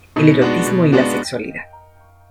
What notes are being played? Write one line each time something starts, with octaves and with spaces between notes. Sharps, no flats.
B2 D#4
G#3 B3 D4 F#4
B2
G#3 B3 D4 F#4